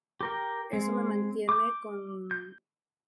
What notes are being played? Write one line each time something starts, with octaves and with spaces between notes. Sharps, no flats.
G4 A#4 G5
G#3 C4
D6 G6
G6